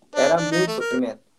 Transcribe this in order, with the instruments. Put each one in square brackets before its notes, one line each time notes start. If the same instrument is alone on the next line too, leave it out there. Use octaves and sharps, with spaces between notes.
[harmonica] D4
D4
D#4
A3
A#4